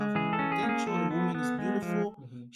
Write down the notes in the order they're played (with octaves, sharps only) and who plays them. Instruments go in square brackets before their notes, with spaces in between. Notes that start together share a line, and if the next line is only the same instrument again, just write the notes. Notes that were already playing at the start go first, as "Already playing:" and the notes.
Already playing: [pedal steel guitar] G#3
E3 G#4
A4
C#4
G#4
A#3
G#4
F3 A4
B3
B3
G#3
F3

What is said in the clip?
have more potential a woman is beautiful Mhm.